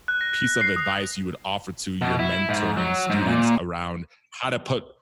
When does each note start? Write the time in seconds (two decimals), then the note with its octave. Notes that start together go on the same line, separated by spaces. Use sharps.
0.08 F#6
0.21 A#6
0.61 C7
0.76 D#6
2.01 B2
2.19 E4
2.49 G#2
2.77 F#3
3.10 G#2
3.27 A#2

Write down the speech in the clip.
piece of advice you would offer to your mentoring students around how to put